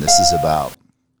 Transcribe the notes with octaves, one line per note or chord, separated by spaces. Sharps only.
F5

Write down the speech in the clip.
This is about